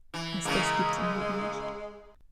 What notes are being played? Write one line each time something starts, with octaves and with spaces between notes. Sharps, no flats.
E3
C#3 E3 G#3 A#3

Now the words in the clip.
als das gibt es im Leben nicht.